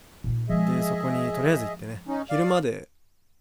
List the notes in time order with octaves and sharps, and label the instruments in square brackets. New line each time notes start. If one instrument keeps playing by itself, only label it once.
[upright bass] A#2 D#4
[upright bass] F3 G#3 [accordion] G#4 D#5 E5
[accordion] C#4 D#4
D5 F5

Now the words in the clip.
でそこにとりあえず行ってね昼まで